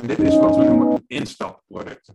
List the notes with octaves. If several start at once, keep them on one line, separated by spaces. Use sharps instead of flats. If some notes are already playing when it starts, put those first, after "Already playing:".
D#4
C#4
D#4
C#4
B3